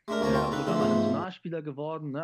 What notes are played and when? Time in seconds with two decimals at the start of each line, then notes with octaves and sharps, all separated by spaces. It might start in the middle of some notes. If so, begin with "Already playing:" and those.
0.08 G#3 A3 D4 A#4
0.21 D2 A#3 C#5 A5 A#5
0.34 F4 C#5 G5 A5
0.52 D#4 A4 B4
0.67 E3 F3 G#3 A3 A4
0.78 G#2 F3 G#3 A3 B3